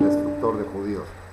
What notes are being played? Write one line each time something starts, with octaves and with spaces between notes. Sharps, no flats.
D4